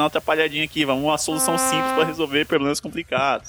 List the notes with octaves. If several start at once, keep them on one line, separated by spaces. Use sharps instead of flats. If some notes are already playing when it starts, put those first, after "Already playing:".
C4